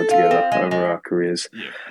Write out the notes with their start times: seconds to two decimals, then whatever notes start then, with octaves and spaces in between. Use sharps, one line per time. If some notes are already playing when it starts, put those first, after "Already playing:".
Already playing: A4
0.11 F4
0.31 C4
0.52 G#3
0.71 G#3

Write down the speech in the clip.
sauna together over our careers